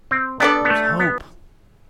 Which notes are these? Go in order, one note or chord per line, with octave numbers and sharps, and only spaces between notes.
C4
G3 B3 D4 A4 D5
B3
A3
B3